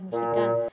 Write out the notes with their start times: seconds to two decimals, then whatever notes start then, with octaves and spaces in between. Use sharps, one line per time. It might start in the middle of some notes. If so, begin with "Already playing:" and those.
0.11 A#2
0.34 A#2